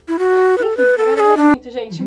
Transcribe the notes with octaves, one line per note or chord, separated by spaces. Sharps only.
E4
F#4
B4
A4
B4
A4
A4
G#4
D4